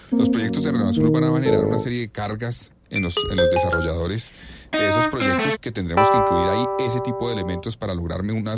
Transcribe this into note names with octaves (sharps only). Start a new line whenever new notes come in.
A#3 C4
F#2
D#3
G#1 A4
D7
G#4
C5
G#5
F6
D#4
C4
A3
G4 D5 G5 B5 D6 E6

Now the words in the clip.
los proyectos de renovación urbana van a generar una serie de cargas en los, en los desarrolladores de esos proyectos que tendremos que incluir ahí ese tipo de elementos para lograrme una